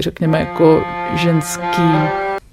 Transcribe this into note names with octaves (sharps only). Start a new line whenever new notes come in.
F3
F3
G3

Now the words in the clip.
řekněme, jako ženský